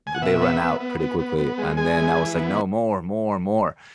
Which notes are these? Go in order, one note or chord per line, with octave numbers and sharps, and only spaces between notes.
G#5
F#5
B2 E5
B3
B3
B3
B3
B3
B3
G#3
G#3 G#5
E3
E3
B3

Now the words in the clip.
They ran out pretty quickly. And then I was like, no, more, more, more.